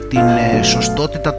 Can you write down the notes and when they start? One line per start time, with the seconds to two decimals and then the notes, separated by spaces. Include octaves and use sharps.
0.16 B2 F4
0.52 F#3 A3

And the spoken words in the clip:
την σωστότητα